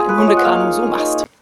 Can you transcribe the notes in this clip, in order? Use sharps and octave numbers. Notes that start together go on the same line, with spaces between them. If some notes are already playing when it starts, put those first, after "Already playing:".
Already playing: F4 G#4
A#3 B4
C#5
F4 D#5
F#5
A#3 F5
D#4
A#3
D#4